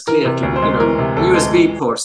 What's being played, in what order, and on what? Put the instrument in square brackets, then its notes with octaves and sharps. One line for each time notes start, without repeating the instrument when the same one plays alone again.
[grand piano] E3 A#4
C3
D2
C5
G#3
E3 A#4
C3
D2 A4
G#3
E3